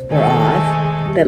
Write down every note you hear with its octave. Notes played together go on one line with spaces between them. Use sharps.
D#3 G#3 A3 A4 G#5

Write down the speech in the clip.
were off, but